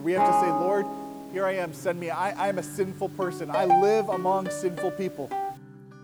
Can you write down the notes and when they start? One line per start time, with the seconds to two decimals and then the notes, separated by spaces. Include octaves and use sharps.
0.16 E3 G#3 C#4 D#4
3.22 F#4
3.54 D#5
3.70 G5
4.12 F#4
4.45 D5
4.77 D5
5.31 G4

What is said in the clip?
we have to say, Lord, here I am, send me. I, I am a sinful person. I live among sinful people.